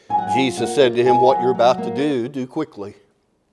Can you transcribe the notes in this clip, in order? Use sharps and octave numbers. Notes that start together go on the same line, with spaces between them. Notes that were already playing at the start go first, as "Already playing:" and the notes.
F#3 G#5
F#5
G#5
F4
A#3 F#5
F4
A#3 G#5
F#3
F#3
A#3